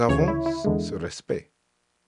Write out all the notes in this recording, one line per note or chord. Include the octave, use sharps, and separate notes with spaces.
D2 C#3 E3 C#5
E4
E4
E2 D3 G#3